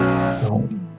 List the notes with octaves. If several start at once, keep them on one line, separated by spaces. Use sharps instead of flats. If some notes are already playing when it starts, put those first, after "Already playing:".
Already playing: B1 B2 F#3 C#4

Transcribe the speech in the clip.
Então,